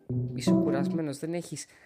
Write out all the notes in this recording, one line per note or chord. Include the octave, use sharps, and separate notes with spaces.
B2
F#3 E4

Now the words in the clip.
Είσαι κουρασμένος, δεν έχεις